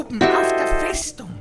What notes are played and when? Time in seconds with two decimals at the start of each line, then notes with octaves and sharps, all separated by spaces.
0.21 E4 F#4 G4 A4 C5 D#5 E5